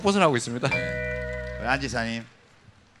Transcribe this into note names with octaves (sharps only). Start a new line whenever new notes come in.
B1 B4 D#5 D7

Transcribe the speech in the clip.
벗어나고 있습니다. 예. 안 지사님.